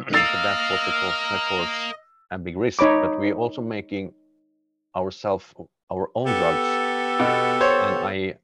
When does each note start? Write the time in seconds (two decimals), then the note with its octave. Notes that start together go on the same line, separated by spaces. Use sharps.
0.14 A#4 D#5 F5 E6 F6 A6 C7
2.79 D#4 C#5 B5 D6
6.25 B3 G4 A4
7.20 B2
7.61 C5 C#5